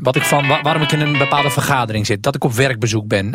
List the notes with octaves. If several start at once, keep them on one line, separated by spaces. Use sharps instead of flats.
F#4
C#3 E4 G4
E4
D4 F#4
C#3 D4
E4
D4
D5
C#3 A#4 C#5
B4 D5